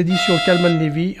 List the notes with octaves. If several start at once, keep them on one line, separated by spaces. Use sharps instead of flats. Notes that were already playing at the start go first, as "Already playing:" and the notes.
E5 F5